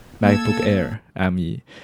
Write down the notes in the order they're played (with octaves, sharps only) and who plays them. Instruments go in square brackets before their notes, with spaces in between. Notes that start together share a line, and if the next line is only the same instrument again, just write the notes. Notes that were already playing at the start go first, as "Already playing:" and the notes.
[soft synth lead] A#3 [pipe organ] A4 E6 G#6